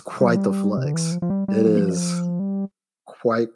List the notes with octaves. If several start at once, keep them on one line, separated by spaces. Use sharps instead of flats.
G3
F3
G3
C3
D3
E3
F3
F3
G3
G3
F3
G3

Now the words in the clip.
quite the flex. It is quite